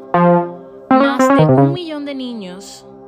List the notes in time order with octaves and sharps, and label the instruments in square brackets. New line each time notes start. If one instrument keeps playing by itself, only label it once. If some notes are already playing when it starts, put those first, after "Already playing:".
[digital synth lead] F3
C4
C#4
C4
C#4
D#3
C3
C#3